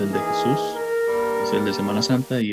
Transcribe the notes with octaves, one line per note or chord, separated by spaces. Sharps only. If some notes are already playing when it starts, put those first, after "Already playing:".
Already playing: E3 A#3 D#4
G#4
A#4
G2 G3 A#3